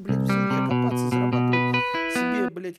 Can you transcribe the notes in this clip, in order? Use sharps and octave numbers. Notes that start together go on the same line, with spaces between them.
C2
G3
C3
B2
B2
B2
B2
B4
B4
E4
B3